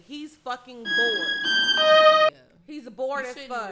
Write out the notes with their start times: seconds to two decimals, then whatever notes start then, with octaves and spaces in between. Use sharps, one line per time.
0.87 G#6
1.45 G6
1.81 D#5